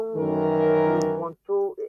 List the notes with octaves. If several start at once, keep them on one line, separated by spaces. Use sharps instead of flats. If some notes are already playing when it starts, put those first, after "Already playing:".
F#2 D#3 E3 A#4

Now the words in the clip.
um, num ponto